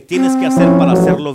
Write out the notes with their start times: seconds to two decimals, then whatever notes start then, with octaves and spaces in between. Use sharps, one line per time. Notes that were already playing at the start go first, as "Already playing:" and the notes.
0.14 C4
0.57 F3 C#4 E4
0.90 A1 F#3